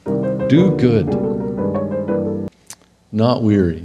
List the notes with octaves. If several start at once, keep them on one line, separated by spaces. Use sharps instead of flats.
C2 C3 D#3 G3 A#4
C5
C5
D#2 D3 F3 A#3 B4
C#2 B2 G3 A#3 G#4
A4
A#4
G2 D#3 G#3 B4
C#5
C5
G2 E3 G3 A#3 B4
A4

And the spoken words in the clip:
Do good, not weary.